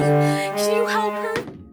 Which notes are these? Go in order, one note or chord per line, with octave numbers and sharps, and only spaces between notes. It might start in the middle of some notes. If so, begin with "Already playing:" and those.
Already playing: D3 G3
G#3
G#3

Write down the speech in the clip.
you can you help her?